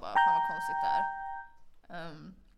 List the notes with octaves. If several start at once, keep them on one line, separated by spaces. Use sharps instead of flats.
G5 A#5 G6